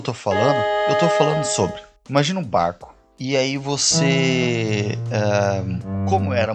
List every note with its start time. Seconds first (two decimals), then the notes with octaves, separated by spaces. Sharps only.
0.31 G#4 D#5
3.92 E3
4.56 A#2
5.82 G2